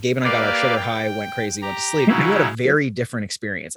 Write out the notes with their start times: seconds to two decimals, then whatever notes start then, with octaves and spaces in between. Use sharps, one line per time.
0.24 A#3 G4 B4 D5 F5
0.77 G5
1.62 G4 A#5
2.08 C#3 F#3 D#4 E4